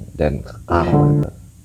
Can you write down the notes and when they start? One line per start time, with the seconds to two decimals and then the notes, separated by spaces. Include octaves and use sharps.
0.70 F3
0.92 D3